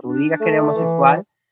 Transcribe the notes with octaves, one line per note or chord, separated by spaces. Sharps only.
D4
A3
E3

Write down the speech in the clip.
tú digas que eres homosexual,